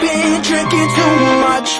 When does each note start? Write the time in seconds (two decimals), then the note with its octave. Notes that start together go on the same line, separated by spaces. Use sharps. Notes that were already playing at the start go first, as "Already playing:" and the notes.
0.15 G#2
0.65 B2 C6 C#6
0.98 E4 C5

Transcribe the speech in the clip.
been drinking too much